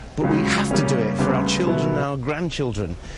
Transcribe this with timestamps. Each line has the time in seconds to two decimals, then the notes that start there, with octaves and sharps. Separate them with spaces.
0.22 C#2 C#3 F#3
0.71 C#3 G3 A#3 C#4
1.18 D2 C#3 G3 B3 D4
1.67 B2 F#3 B3 E4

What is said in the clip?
but we have to do it for our children and our grandchildren.